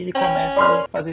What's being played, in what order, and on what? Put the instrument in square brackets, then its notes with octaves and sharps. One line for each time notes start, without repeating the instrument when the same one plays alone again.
[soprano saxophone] C#4 [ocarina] G5
[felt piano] D5 C6 F6 [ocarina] B5
[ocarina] A#4